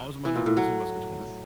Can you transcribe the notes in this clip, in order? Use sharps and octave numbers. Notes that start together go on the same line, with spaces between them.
E3
A#2
A2
F#3